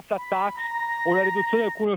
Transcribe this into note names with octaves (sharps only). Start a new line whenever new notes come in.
B5
A#5 A#6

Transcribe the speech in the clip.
flat tax o la riduzione del cuneo